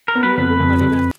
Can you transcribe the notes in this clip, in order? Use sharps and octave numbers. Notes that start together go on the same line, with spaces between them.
A#4
B3
B4
F2 B4
F2
F2